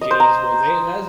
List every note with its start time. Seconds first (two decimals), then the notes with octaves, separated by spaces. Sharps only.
0.01 D#5
0.11 C5
0.20 A#5